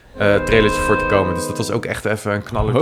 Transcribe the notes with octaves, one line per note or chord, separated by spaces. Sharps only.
D#3 G#3 B3 C5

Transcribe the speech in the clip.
eh trailertje voor te komen. Dus dat was ook echt even een knallertje.